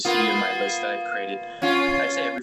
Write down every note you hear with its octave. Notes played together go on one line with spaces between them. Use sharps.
A#3 B3 F4
C#4 F4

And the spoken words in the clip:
see in my list that i've created i'd say every